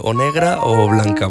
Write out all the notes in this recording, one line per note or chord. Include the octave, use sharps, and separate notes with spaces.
C#6
F5
A#5
A#4
G5
D#4